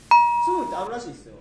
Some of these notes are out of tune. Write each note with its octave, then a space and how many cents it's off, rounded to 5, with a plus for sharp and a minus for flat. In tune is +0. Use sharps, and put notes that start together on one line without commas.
A#5 +40